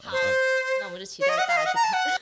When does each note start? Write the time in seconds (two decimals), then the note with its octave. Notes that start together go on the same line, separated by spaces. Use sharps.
0.12 C5
1.20 C#5
1.29 D#5
1.38 F#5
1.48 F5
1.57 D#5
1.66 F#5
1.75 A#5
1.83 A5
1.93 F#5